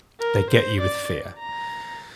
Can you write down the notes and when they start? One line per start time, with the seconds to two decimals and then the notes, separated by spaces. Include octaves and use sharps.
0.20 A#4
0.51 C5
0.80 D5
1.40 A#5